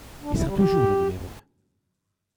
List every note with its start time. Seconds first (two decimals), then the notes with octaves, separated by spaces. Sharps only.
0.22 D4
0.33 E4
0.45 G3
0.57 G4